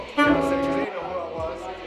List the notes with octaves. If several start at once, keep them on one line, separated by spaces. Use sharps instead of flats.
D4
E2 C3 E3 C#4
E2 C3 E3